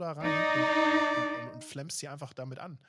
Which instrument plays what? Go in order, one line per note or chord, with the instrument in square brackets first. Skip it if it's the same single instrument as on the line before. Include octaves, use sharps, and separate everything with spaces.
[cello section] D#4 [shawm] D5